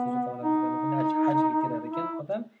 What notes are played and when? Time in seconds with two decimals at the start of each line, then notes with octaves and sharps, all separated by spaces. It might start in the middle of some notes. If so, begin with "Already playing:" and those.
Already playing: B3
0.43 D#4
1.90 E4